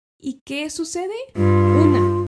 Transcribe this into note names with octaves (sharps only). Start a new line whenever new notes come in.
G2 F4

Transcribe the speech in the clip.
¿Y qué sucede? Una,